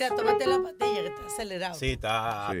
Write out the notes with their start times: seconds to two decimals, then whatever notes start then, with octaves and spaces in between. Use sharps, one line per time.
0.10 G#4
0.21 A4
0.28 G#4
0.46 F#4
0.81 G#4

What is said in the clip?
Mira, tómate la patilla que está acelerado. Sí, está Sí.